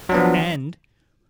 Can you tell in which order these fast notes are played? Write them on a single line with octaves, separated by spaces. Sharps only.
F#3 D4 B3 F3